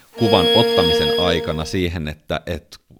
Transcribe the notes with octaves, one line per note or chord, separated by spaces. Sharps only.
A#3 G#6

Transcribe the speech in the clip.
kuvan ottamisen aikana siihen, että et,